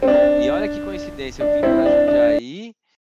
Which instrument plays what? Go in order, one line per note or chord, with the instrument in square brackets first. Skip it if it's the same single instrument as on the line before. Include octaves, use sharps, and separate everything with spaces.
[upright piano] C4
D4
D4
C4 E4
D4
D4